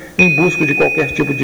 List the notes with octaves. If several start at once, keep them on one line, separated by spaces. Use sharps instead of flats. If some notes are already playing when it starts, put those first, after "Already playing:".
D#7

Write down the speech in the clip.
em busca de qualquer tipo de